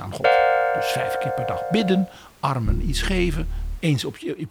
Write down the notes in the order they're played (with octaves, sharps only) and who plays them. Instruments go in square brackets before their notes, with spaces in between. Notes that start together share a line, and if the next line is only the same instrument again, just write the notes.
[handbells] A#4 C5 D5 F5 F#5
[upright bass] D1 F4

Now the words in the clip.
aan God. Dus vijf keer per dag bidden, armen iets geven, eens op je,